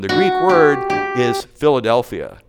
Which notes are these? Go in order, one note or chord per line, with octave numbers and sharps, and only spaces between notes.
F#4
G4
G4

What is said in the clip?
The Greek word is Philadelphia.